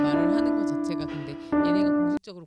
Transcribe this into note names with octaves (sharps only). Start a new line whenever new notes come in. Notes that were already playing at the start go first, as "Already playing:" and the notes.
Already playing: D4
E4
D4